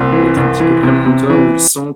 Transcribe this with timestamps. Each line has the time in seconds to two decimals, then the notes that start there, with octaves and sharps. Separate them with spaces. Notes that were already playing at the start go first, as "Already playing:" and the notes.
Already playing: C2 C4
0.12 E3
0.37 C2
0.60 E3
0.83 C3
1.06 C3
1.30 E3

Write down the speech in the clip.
une lettre un petit peu prémonitoire où il sent